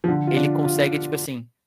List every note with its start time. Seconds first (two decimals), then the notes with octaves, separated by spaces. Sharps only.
0.04 F3
0.08 D3
0.27 F4
0.36 D4
0.65 F4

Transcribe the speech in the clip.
ele consegue tipo assim,